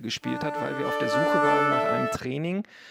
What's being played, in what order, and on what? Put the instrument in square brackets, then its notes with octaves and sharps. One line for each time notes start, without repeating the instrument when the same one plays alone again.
[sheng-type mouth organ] D4
A4
D5
D4
A4
E5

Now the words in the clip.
gespielt hat, weil wir auf der Suche waren nach einem Training,